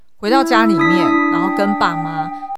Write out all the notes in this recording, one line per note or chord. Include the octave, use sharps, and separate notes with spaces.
E4
D4 D#6 B6
G5